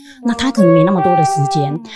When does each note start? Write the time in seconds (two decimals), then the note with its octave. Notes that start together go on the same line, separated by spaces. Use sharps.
0.24 A#3
0.58 C#5
0.96 G4
1.28 G4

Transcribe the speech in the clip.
那他可能没那么多的时间。